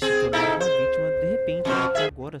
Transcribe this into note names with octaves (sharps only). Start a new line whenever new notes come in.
C4 G#4
D#4 E4 A4
C5
F2 B2 C5
G#4 E5